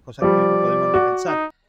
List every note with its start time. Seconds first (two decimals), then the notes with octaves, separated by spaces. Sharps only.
0.22 F3 G3 D5
0.94 F#4
1.28 D#4